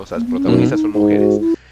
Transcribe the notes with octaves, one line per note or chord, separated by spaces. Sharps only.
A#3
B3
C#4
F#2 D#4
D#4
G#2 D#4
F#4
E4